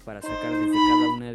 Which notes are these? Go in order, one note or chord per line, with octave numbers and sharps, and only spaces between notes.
D#4 C5
B5